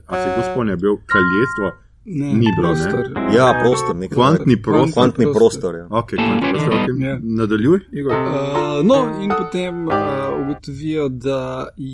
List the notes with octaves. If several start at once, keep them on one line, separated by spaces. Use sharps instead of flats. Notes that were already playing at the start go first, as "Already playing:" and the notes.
F#3
C6 F6 A#6
A5
G4
F#3 G#3 C4 E4
D#4 G#5 G6
F#4 A4 C5 A5 C#6
A2 A#3 G4 A4 G#5 A5
C#4 F4 G4 B4 C#5 G5
D3 D#3
G3 B3 D#4 A4 B4 D#5
C3 A4 D#5
F4 A4 A#5 C6
D#3
A4 F#5 D#6
G#2 G4 D5